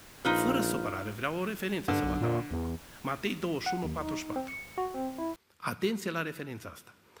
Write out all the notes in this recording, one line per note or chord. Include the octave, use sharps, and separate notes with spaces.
A#1 D#4 F4 B4
G2 D3
B1
A#2
E2
F#5
D#2
D#4
C4
C#7
F#4
C4
E4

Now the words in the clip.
Fără supărare, vreau o referință să vă dau acum. Matei 21, 44. Atenție la referința asta.